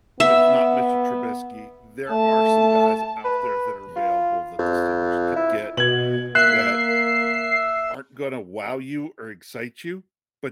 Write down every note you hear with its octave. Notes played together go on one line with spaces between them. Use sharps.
B3 E5
A3 A5
B4
F4
F2
E4
B2 G#6 F#7
A#3 E5 F#6 C7